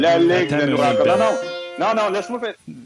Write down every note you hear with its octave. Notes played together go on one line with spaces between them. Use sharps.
C#3
C5
A#3
F4